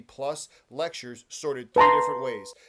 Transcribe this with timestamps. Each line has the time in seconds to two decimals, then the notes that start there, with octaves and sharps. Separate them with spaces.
1.76 B4 A5 A#5 C6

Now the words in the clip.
plus lectures sorted three different ways.